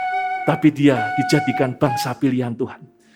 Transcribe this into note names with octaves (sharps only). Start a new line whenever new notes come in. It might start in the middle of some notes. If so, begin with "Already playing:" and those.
Already playing: F#5
F#5
G#5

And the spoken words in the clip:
Tapi dia dijadikan bangsa pilihan Tuhan.